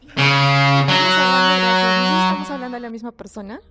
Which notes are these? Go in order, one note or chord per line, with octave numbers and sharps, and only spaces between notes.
C#3
F#3